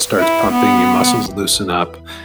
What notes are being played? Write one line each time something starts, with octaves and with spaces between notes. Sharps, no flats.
E4
B3